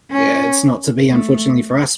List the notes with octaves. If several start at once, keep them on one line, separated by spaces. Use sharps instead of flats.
C#4
A3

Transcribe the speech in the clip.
yeah, it's not to be, unfortunately for us.